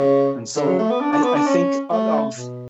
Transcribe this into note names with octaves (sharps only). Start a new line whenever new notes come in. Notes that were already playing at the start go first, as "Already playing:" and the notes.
Already playing: C#3
D3
F#3
A3
B3
D4
D4
B3
D4
C#4
A3
B2